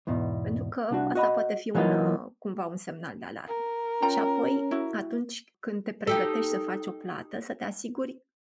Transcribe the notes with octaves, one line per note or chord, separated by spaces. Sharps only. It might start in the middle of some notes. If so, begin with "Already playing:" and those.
E2 G#2 B2
C2 D4 F#4
F#4 D#5 B5
E3 F#3 A#3 D#4 F4
A#4
C#4 F4 G5 A#5
E4 F#4
D#4 G4 A4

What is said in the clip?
Pentru că asta poate fi un, uh, cumva un semnal de alarmă. Și apoi, atunci când te pregătești să faci o plată, să te asiguri